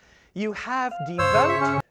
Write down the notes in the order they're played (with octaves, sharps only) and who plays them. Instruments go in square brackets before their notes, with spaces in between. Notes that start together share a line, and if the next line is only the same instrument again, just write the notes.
[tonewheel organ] F5
[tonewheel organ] G2 [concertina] C5 C#5 E6
[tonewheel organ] C#3 G#4 C#6
[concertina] E5
C#4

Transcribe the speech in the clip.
you have devout,